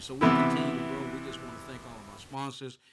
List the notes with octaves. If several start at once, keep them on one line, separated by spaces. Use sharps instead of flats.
C3 E3 B3 E4